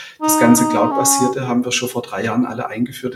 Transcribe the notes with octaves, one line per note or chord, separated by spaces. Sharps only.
D#4
D#4
C#4